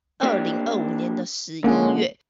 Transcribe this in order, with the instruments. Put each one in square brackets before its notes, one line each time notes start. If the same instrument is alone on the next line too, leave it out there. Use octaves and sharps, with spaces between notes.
[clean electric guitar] A#3 D4 G4
[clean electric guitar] D3 F3 [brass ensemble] G#3 C#4 [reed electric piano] A#3